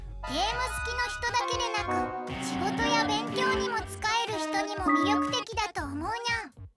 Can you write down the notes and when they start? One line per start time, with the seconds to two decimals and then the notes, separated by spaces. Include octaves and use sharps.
0.23 D#5 F5 A5 B5
0.70 D#6 F#6
1.40 F4 C5 C#6
1.87 B2 B3 D#4 F#4
2.30 C3 F#3
2.78 D#2 D4
3.33 A3 G4 B4
4.33 D#4
4.86 D4 C#5 D#6 B6